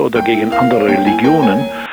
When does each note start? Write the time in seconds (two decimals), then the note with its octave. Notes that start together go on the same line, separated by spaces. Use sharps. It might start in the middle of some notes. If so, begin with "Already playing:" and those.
0.16 A#3 G5
0.34 E4
0.52 A#4 F5
0.71 C#5
0.88 A#3 G5
1.06 E4 G#5
1.24 A#4 G5
1.42 C#5 G#5
1.61 A#3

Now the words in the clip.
oder gegen andere Religionen